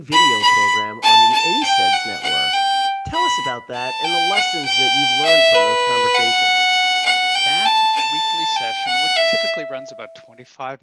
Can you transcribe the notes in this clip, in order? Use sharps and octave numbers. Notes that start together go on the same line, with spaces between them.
B5
B5
A5
A5
G5
F#5
F#5
G5
B5
A5
G5
F#5
G5
E5
B4
F#5
F#5
G5
A5
A5
G5
F#5
E5